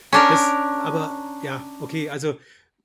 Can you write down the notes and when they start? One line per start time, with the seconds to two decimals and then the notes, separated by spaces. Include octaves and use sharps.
0.13 C#4 D4 A#4